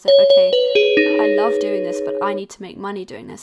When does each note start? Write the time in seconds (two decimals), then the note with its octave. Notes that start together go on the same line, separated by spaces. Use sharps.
0.08 C#5
0.30 C#5
0.53 B4
0.75 G#4
0.97 D#4